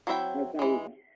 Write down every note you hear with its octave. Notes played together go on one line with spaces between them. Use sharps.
F#3 C4 E4 E5 G5
E3 G#3